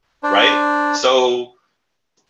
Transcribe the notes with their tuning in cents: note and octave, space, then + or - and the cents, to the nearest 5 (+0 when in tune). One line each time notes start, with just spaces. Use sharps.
D4 +0 C5 +0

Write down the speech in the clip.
Right? So